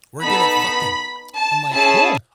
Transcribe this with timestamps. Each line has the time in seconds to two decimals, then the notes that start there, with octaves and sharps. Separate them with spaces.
0.19 B3 D#4 A4 B5
1.34 A5
1.72 C#4 E4 G#4 A5